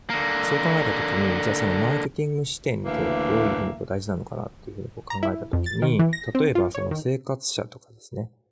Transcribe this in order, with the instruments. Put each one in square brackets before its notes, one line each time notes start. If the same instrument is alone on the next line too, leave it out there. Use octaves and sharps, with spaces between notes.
[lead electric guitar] D3 A#3
[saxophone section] D2 C#3 E3 A#3 E5
[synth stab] A#5
E4
F2
A6
D#3
E3
A#6
C4
F4
C#5
D#3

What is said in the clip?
そう考えたときに、じゃあそのマーケティング視点でどういうふうにこう大事なのかなっていうふうにこう考えたときに、例えばその生活者とかですね、